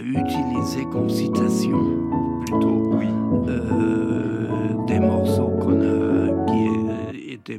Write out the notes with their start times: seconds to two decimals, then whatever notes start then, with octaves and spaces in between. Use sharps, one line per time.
0.14 E2 E3 C#4 F#5
0.34 A5
0.54 E2 E3 C#4 C#6
0.94 A1 A2 F#3 B3
1.33 A1 A2 F#3 B3 C#6
1.73 E2 C#3 E3 B5
2.12 E2 C#3 E3 A5
2.52 A1 A2 A3 C#4 E4 B5
2.91 A1 A2 A3 C#4 E4
3.30 E1 E2 E3 B3 E4
3.71 E1 E2 E3 B3 E4 A5
4.10 B1 A2 A3
4.49 B1 A2 A3 B5
4.78 A5
4.89 F#1 F#2 C#3 F#3 A3 F#5
5.02 C#5
5.16 C#5
5.28 F#1 F#2 C#3 F#3 A3 A4
5.38 F#4
5.47 A4
5.58 A4
5.68 F#2 E3 C#4 E4 A4
5.88 A4
6.07 F#2 E3 C#4 E4 F#4
6.17 A4
6.27 C#5
6.37 F#5
6.47 A2 A3 E4 A5
6.67 C#6
6.86 A2 A3 E4